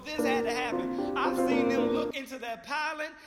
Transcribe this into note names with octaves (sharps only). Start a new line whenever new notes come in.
A#3 D4
C4 F4
D4 G4
C4 F4
C4 F4
A#3 D4
A#3 D4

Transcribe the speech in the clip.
This had to happen. I've seen them look into that pilot.